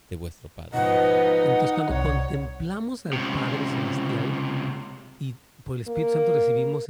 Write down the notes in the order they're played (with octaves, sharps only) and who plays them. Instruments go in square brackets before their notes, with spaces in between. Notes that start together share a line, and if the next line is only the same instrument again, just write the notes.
[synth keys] G#2 B2 [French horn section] F3 B4 D#5 [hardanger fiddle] D#4 [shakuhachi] F#5
[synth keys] C2 C3 D5 [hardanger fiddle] C#5
[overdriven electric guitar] C#2 C3
[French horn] A#3